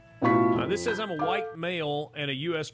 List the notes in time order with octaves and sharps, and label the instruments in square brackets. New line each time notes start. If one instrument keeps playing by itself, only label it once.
[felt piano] A1 B2 E4 F4 C#6 B6
F2
G6
A4 F5 D6